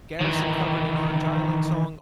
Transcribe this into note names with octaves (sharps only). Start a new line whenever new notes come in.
D#3 E3